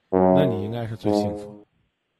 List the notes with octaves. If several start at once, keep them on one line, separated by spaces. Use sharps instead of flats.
F#2
G#2